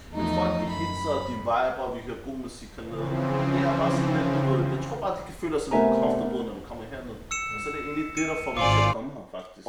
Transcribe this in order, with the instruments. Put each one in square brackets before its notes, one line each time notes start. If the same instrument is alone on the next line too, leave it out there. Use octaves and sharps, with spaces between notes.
[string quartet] E2 F3 A3 D#4 D#5
F#2 B5
[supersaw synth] C#3 E3 F3 C4
[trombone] C3 [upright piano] A3 B3 A#4 [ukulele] E5 G#5 A#5
[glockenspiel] E6 C#7 E7
C#7 D#7
[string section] G#1 [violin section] F4 C5 D5 [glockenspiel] G#5 C6 D6